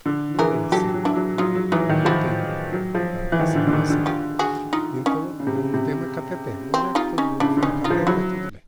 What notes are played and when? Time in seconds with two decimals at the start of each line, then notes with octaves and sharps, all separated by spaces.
0.06 D3
0.39 E3 G#4 A#4
0.72 F#3 G4 A4
0.94 F#3
1.05 D4 E4
1.16 F#3
1.38 F#3 D#4 F4
1.55 F#3
1.72 E3 D#4 F4
1.89 D#3
2.05 F3 E4 F#4
2.72 F#3
2.95 F3
3.32 E3
3.39 D#3
3.55 D3
3.67 D3
3.73 D#3
3.90 D3
4.06 F4 G4
4.39 F#4 G#4
4.73 D#4 F4
5.06 C#4 D#4
5.40 C#3
5.47 C3
5.55 C#3
5.74 C3
6.74 C4
6.95 D#4 F4
7.18 C#4 D#4
7.40 C#3 D4 E4
7.57 D3
7.63 C#4 D#4
7.84 D#4 F4
7.90 F3
8.07 F#3 E4 F#4